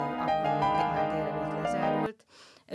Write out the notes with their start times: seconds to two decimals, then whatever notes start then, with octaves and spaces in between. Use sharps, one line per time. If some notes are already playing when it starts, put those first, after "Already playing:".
Already playing: B3 D#4 F5 G#5 B5
0.18 G#5
0.28 D#3 G#3 D4 D#5 G5
0.44 F5 G#5
0.62 G5 B5
0.74 G5
0.79 F5 G#5
0.96 D#5 G5
1.64 D#3 G#3 B3 D#4 D5 F5
1.82 D#5 G5